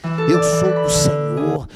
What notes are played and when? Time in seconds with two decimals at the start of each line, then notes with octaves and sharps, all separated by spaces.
0.04 E3
0.18 A4
0.34 D5
0.52 E3
0.65 B4
0.76 B5
0.94 D3
1.37 G#4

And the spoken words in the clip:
Eu sou do Senhor.